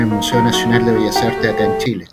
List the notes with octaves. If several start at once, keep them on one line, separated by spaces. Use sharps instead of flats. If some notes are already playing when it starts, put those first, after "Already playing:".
Already playing: D#4
A#3
F#3
F#4
F#4
F#4
G4
A3
A3